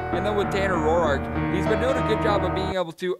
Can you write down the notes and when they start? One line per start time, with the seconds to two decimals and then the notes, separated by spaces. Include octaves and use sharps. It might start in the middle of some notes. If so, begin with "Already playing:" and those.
Already playing: E1 F#4
0.13 E1
0.43 D#2
0.74 D#2
1.05 E1
1.35 D#3
1.66 E2 E4
1.89 D#4
1.97 D#3
2.12 E4
2.28 E1
2.35 F#4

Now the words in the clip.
And then with Tanner Roark, he's been doing a good job of being able to